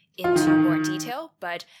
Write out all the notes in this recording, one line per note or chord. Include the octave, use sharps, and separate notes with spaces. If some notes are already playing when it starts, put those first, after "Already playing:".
F4
D#3
D#3